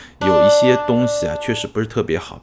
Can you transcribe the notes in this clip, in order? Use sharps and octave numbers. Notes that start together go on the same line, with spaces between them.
D4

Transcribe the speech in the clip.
有一些东西啊，确实不是特别好。